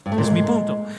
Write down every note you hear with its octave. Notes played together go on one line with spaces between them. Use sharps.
G2
A3
A#2
G#3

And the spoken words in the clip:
Es mi punto.